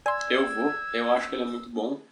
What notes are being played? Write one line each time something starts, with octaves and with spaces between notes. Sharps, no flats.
D5 G#5 C6 E6 G#6